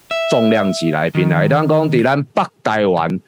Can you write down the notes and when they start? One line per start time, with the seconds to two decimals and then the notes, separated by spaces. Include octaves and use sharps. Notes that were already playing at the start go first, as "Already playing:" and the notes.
0.11 E5
1.15 D#3